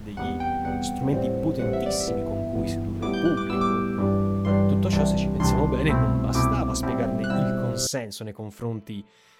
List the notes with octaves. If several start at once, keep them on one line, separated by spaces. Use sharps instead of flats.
E2 C3 G3 B3 F#5
G5
E2 C3 G3 B3 F#5
A1 A2 E3 G3 C4
A1 A2 E3 G3 C4 F#5
E5
D5
E5
G1 G2 E3 B3
G1 G2 E3 B3
A2 G3 B3 E4 D6
G6
F#6
D6
A2 G3 B3 E4 E6
D6
G1 G2 E3 G3 D4
G1 G2 E3 G3 D4 C6
C2 C3 E3 G3 D4
C2 C3 E3 G3 D4 C6
C2 B2 A3 C4 E4
C2 B2 A3 C4 E4 D6
B2 G3 C4 E4
F#6
B2 G3 C4 E4 E6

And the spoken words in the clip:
degli strumenti potentissimi con cui sedurre il pubblico, tutto ciò, se ci pensiamo bene, non bastava a spiegarne il consenso nei confronti